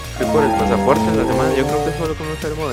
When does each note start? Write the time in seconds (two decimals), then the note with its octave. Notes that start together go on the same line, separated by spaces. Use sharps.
0.16 F5
0.19 A2 D#5
0.29 A#5
0.37 A5
0.45 G5
0.54 G2 F5
0.71 A#5
0.89 A2 A#5
1.24 C3 A5
1.58 D3